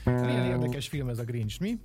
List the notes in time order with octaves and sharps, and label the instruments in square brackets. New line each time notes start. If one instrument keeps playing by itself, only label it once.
[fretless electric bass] B2